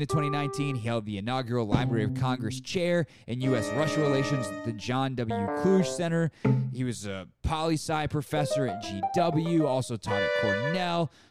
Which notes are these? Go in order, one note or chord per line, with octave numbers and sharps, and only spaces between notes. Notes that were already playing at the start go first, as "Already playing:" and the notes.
G4
C3 B3
G#2 D4 D5 D#5
A#3
D3
C3
C3 G#3 A3
C5
D#5
F5
E4
G5
F5
A4
D5
D#5
B4 D5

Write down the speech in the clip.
to 2019, he held the inaugural Library of Congress chair in U.S. Russia relations at the John W. Kluge Center. He was a poli sci professor at GW, also taught at Cornell,